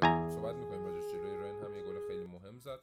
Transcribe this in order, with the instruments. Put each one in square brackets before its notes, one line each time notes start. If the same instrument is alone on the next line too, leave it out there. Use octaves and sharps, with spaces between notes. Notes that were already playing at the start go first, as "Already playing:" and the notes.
[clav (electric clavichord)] E2 G#5 A#5 [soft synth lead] G#4